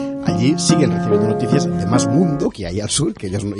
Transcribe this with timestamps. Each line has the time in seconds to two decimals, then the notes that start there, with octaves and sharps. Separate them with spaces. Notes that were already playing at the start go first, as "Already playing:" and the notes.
Already playing: C#4
0.28 F3
0.69 F3
1.11 G#3
1.52 F3
1.94 C#4